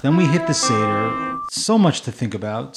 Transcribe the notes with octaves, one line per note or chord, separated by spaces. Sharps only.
E4
D#3 E3 C4 D6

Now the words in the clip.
Then we hit the Seder. So much to think about.